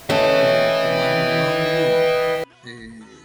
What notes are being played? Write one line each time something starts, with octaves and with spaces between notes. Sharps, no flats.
A3 C#4 B4 D#5 E5 G5